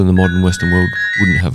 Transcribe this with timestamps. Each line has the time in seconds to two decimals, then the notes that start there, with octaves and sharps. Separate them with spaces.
0.17 G#6
0.24 F#6
0.60 A#6
0.95 G#6
1.13 B6